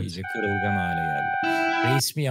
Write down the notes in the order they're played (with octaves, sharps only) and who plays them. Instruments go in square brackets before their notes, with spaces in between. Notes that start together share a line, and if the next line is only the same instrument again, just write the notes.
[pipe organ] F#5 G5
[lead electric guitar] E4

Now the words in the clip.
iyice kırılgan hale geldi. Resmi